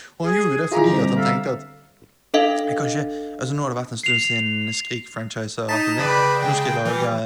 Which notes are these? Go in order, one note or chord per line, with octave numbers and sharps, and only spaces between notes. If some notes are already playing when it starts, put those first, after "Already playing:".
G#4
B2 E4 F4 G4 G#4 A#5
D3 G3 C4
A4 E5 F5
D4 A4 D#5 F5
C7 F7
D#4 A5 A6 B6
C#3 B4 D5 G5
G#3 G5
E3 G3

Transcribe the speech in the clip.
Og han gjorde det fordi at han tenkte at jeg kan ikke, altså Nå har det vært en stund siden Skrik-franchise har vært en ting. Nå skal jeg lage